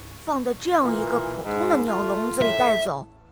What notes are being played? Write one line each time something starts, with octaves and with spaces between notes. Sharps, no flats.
A#2 E3
G#2 D#4
A3 F4
A2 E5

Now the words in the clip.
放在这样一个普通的鸟笼子里带走，